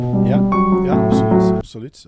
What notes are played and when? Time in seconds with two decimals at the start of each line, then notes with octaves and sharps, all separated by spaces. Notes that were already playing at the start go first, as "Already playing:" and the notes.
Already playing: B2
0.13 G3
0.34 G3
0.52 F#3 C#6
0.72 F#3
0.92 A2
1.12 A2
1.31 F#3